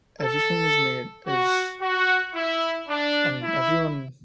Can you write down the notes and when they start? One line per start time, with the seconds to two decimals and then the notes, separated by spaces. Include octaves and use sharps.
0.21 A4
1.27 F#4
1.81 F#4
2.35 E4
2.89 D4
3.43 E4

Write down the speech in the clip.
every film is made is I mean, everyone